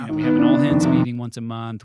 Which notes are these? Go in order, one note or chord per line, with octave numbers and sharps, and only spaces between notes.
D#3
B3
D4
D#3
F2
C3